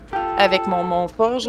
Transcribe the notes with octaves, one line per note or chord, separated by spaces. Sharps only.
F4 G4 A4